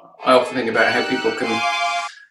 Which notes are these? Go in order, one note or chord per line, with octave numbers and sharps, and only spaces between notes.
G#4 A4
D#4 G4 E6 F#6 C#7
F5 G#5 C6 D6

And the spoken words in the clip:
I often think about how people can